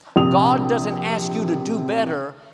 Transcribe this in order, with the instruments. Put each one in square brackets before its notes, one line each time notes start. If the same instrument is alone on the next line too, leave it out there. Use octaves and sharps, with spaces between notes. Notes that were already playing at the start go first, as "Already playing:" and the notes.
[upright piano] A#1 C3 D#6 F7